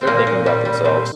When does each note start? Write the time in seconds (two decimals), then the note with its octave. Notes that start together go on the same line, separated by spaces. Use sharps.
0.01 C4
0.07 A#2 A#3
0.27 A#2
0.46 G3
0.65 G3
0.85 A#2 C4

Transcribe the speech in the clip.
They're thinking about themselves.